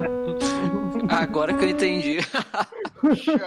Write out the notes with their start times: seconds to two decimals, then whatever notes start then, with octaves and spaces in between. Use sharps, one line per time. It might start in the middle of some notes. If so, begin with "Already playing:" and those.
Already playing: B3
0.41 C#4
1.50 C#4
1.59 D4